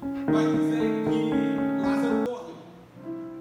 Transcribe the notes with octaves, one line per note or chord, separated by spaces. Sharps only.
C#4
D#3
D#3
A3
D#3
C#4
C#4
C#4
A3